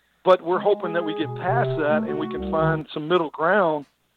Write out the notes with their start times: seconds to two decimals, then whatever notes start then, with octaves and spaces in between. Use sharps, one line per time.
0.55 G#3
0.83 G#4
1.23 B2
1.46 C3
1.89 A3
2.08 F#4
2.37 C2
2.59 D#3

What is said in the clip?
but we're hoping that we get past that and we can find some middle ground.